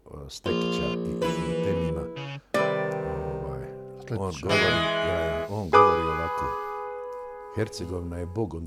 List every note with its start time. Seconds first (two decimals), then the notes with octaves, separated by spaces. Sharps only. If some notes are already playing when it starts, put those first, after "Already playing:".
0.46 A#1 F5 C6
1.22 E3 E4 B4
2.16 C#3
2.54 C3 D#3 G3 B4 D5
4.49 E3 G#3
5.73 G#4 B4 D6 D#6